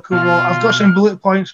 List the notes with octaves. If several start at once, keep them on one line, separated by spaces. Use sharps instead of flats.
B2 F4 F6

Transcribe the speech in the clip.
Cool. Well, I've got some bullet points.